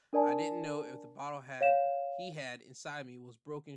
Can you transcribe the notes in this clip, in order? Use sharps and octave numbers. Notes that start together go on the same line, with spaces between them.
D4 A#4 D5 G#5 A5
C#5 F5 E7